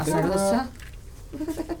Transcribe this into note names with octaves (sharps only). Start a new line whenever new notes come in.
D#4
G#4
C#4
G3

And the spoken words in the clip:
azarosa.